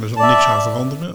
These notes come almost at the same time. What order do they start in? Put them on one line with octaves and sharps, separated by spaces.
A5 D5 E5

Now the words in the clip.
daar zal niks aan veranderen.